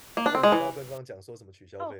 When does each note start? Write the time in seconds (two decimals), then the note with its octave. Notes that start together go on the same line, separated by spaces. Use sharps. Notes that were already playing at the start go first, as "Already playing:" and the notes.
0.17 A#3
0.26 D4
0.35 C4
0.43 G#3
0.52 E3